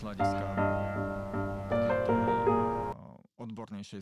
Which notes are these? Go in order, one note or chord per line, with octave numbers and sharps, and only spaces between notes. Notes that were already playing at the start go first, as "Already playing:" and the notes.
G2 F5
G2 D#5
G2
G2
A#2 D5
C5
A#2 A#4
A#4
A#2 G#4